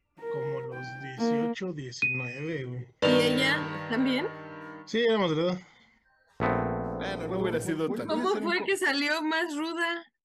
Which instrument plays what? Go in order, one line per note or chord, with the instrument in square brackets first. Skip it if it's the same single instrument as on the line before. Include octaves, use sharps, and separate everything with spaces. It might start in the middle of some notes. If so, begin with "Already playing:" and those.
[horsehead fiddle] A#4
G5
A#3
[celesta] D#7
[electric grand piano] G2 D#3 [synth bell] B4 D5 F7
[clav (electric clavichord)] A#1 A3 B3 C4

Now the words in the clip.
Como los 18, 19, güey. ¿Y ella también? Sí, éramos de edad. Bueno, no hubiera sido tan. ¿Cómo fue que salió más ruda?